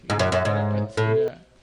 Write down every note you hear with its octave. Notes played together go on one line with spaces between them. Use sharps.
G#2
F#2
F#2
G#2
A2